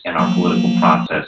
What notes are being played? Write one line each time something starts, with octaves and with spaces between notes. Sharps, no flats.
F3 F#3 A#3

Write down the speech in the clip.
in our political process